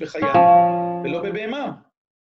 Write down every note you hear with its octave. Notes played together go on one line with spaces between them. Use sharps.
C#4
F3